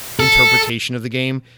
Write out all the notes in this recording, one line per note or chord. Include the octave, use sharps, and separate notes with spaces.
A4